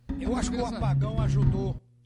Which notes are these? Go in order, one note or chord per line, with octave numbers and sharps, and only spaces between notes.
C#4
B3
B3
A#3
C#3
D#3
B2
C#3
C#3
B2